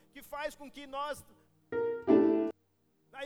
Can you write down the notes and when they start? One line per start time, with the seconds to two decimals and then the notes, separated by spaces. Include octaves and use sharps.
1.72 A#4
2.07 A3 D4 E4 G4